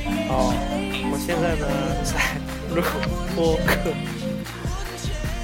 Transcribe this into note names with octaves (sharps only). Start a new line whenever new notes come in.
G3 A#3 D4 F5
E5
D#5
G3 A#3 D4 E5
C#5
G3 B3 D4 D5
G3 B3 D4
D#3 G#3 B3 D4 C#5
D#3 G#3 B3 D4 C5
B4
D#3 G3 C4 A4
D#3 G3 C4
D3 F#3 A3 A4
A#4
D3 F#3 A3 C5
D#3 F#3 B3
C5
D#3 F#3 B3 C#5
D5
D#3 G#3 C4
D#3 G#3 C4 C5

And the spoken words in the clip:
哦，我现在呢在录播客。